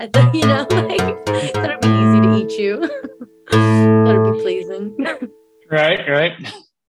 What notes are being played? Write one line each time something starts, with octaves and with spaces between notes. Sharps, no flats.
B2
A2
A2
F#2
G#2
G#2
A2
A2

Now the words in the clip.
I thought, you know, like, hmm. I thought it'd be easy to eat you. thought it'd be pleasing. right, right.